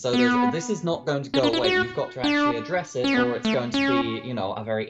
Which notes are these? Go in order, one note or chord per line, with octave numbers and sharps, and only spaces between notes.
B3
C#4
D4
E4
F#4
D4
C#4
B3
A3
C#4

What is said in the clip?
So does this is not going to go away. You've got to actually address it, or it's going to be, you know, a very